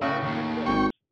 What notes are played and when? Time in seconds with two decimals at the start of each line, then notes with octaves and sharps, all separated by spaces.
0.02 A2 C#3 F#4
0.23 D#2
0.66 G#1 G5 C#6